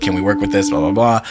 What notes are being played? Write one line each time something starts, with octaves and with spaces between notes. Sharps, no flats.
D4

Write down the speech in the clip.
Can we work with this? Blah blah blah.